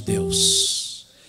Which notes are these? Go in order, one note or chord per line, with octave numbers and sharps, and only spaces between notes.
F2 G4